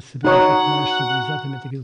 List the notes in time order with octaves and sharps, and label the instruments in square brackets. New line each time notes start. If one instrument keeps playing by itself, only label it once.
[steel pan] D#4 C#5 [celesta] F#4 A#5 C#6 [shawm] F#5